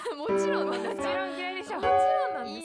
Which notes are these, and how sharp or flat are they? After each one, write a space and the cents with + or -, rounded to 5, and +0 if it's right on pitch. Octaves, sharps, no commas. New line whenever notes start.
G3 +0 E4 +0
C#4 +10 A5 -15
G#4 -30 C#5 +0 F#5 +10